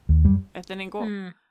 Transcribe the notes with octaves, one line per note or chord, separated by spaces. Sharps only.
D#2
F#2 G3